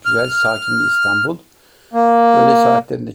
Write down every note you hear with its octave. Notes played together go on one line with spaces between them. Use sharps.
F6
A#3